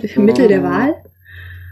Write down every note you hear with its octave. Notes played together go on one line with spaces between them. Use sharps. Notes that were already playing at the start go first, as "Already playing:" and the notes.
C3
B2
F#3
C#3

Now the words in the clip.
Mittel der Wahl.